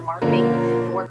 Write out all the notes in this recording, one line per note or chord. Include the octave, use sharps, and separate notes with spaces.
D3 F3 A#3 C#4 A#4